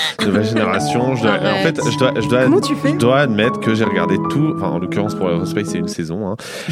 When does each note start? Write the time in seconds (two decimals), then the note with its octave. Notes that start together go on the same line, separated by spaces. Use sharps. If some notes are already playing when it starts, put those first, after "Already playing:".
0.19 A3
0.38 A3
0.55 A3 D5
0.67 E5
0.78 D3 F#5
0.89 G#5
0.99 C#4 A5
1.21 C#4
1.40 D3
1.61 D3
1.81 D3 B5
2.01 C#4
2.22 D3
2.43 D3
2.63 C#4 C#6
2.83 D3
3.03 C#4
3.23 A3
3.43 G#3 C#6
3.64 C#4
3.84 G#3 B5
4.04 E3
4.24 E3 D6
4.45 E3
4.66 C#4
4.85 E3
5.06 G#3 E6
5.26 E3
5.47 E3
5.68 G#3